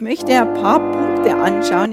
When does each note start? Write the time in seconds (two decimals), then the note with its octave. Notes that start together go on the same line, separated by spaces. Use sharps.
0.17 G#2 G#3 B3 D4 F4